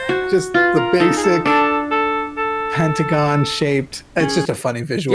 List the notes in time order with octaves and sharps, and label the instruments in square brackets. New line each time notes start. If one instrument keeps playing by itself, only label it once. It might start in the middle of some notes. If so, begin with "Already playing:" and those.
Already playing: [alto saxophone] C5
[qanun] F#4
[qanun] F4 [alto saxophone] B4
[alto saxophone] A#4
[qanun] D#4 [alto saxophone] A4
[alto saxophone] G#4
A4
[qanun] D4 [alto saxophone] A4
[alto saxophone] A4
A4
[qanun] C#4 [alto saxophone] G#4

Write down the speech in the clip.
just the basic pentagon shaped. It's just a funny visual.